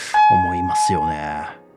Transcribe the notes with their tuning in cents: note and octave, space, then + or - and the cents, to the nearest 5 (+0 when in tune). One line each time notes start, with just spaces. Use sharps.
G#5 +35